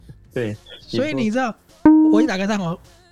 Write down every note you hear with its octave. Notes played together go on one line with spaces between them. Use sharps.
D#4